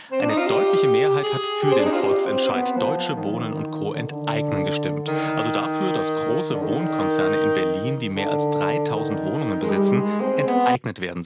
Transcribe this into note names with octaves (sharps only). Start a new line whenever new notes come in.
C4
D4
D#4
F4
G4
G#4
G4
C4
D4
D#4
F4
G4
C4
C4
B3
F3
D#3
D#3
D3
D3
D#3
D3
D#3
D3
D#3
G#3
G3
G#3
C4
B3